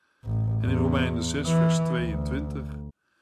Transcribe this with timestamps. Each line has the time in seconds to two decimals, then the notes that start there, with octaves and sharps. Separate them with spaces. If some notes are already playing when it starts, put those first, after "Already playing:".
0.24 A1
0.63 E2
1.46 E3
1.98 D2